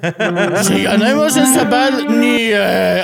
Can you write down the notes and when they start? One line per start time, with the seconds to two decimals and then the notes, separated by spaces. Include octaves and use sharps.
0.22 F3
0.59 G3
0.94 A3
1.30 C4
1.66 D4